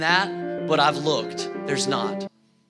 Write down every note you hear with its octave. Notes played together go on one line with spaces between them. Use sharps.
F3
F4
D4
F3
F3
F3
G#3
F4
G4
G3
G3
G3
G3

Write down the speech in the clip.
that, but I've looked. There's not.